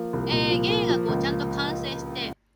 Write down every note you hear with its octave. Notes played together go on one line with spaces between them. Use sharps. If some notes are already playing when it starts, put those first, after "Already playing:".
Already playing: F3 A#3
C2
A#2
F3
A#3
F3
C#2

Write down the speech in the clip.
えー、芸がこうちゃんと完成して、